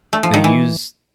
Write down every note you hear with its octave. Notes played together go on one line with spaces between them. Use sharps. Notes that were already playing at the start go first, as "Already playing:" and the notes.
A3
F3
D#3
E3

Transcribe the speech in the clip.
they use